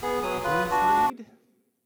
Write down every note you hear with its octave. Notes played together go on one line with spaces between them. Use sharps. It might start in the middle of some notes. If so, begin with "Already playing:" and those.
B3 G#4
F#3 D#6
F4 B4
D4 F#4